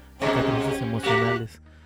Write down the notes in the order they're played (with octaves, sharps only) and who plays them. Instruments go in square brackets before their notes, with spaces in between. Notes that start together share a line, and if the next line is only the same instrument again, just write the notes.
[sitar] G#2 B2 G#3 [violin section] C4 C#4 G4
[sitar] A3 F#4 [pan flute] G4 [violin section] F#6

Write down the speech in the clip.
cicatrices emocionales.